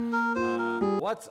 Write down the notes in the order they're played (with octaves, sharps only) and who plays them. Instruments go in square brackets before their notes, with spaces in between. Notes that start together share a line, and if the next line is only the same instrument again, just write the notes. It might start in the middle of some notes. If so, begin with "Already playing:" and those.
Already playing: [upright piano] A#3
[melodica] A#4
[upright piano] F4 [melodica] C5
[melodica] A#4
[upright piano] G3 [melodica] G#4